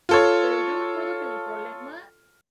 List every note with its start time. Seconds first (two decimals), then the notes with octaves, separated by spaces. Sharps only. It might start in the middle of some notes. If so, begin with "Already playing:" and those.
0.09 F4 A4 C#5